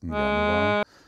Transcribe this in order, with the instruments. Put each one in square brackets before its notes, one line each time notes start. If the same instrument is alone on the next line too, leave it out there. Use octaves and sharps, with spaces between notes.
[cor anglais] G#3